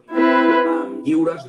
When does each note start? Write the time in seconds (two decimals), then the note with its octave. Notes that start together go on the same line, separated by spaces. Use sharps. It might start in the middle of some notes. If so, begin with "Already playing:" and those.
0.15 C4 E4 B4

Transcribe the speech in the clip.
uh, lliures,